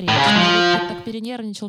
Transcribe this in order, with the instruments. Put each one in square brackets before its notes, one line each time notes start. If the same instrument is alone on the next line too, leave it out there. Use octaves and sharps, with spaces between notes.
[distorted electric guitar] A2
C#3
G#3
F3